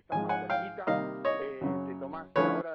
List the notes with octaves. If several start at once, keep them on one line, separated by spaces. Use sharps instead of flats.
G#2 F3 G#3 G#5
F#5 G#5
F5 G5
C3 D#3 G3 A#3 D#5 F5
C#5 D#5
F#2 C#3 F#3
D3 F3 A3 C#4 E4 B4 C#5